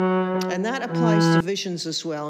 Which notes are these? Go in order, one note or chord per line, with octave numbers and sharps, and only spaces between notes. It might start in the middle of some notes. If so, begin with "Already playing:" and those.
Already playing: F#3
E3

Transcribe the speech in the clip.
And that applies to visions as well.